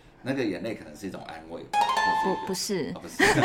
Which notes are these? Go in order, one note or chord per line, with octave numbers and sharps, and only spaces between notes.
G#5
A#5
C6
A5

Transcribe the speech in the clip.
那个眼泪可能是一种安慰吧，或者不不是，哦、不是